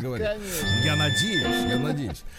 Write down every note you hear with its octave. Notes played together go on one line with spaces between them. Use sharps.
G2 A6
A#3 B3 F4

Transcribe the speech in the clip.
говорю. Конечно. Я надеюсь, я надеюсь.